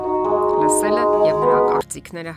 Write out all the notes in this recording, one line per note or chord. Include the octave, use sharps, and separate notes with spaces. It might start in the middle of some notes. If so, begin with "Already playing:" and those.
Already playing: D#4 F#4
G#3
D#4
G#3
G#3
B3